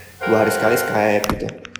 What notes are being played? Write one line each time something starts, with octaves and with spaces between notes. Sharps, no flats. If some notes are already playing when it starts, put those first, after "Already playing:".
G4 A4 A#4 C5 F5 F#5